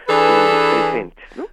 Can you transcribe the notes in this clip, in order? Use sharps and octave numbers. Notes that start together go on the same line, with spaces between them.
E3 D4 G#4 A4 B4